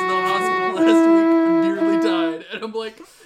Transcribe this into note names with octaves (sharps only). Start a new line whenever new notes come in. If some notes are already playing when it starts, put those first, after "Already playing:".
Already playing: F#4
E4
E4